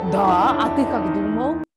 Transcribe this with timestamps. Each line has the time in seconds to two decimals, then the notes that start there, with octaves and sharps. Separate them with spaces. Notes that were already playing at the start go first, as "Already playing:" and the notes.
Already playing: F2 F#3 A4
0.12 D#3
0.22 E4
0.31 F2
0.42 D4
0.48 C3 C#4
0.66 F2
0.84 D#3 D#4
1.01 D#2 D#4
1.21 E3
1.39 D#2